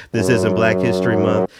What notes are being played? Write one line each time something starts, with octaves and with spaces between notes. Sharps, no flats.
F#2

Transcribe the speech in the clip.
This isn't Black History Month.